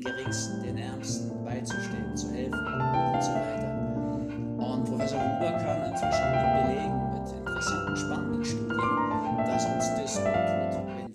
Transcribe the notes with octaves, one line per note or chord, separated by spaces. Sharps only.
C4 G6
A2 G6
G3
A2
C4
A#2
A3
A#2
G3 G6
D2
D3
A#3
A3 F6
E6
C3
A5
E3 G5
D4 F5
A3 E5
C2
A#2
D4
D4
A#2
A3
A#2
C4 E5
G5
A2 F5
F3 E5
E5
A2
E5
F3 F5
G5
D2 F5
E5
C3 F5
G5
A#3 G5
E5
G3 G5
C2
C3
C4
F3 F6
F6
G2 E6
D3 F6
A#3
A#3
A2
E3 F6
C6
D6
D4
A#5
A3 A5
G5
A#2
E5
F3 G5
G5
C4
E5
A3
G2 D5
E5
F3 F5
C4
G3